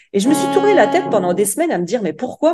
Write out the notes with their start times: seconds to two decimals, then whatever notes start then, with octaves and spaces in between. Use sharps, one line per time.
0.25 D3 F#3 A3 C4 C#4 E4
1.05 D3 F#3 A3 C4 E4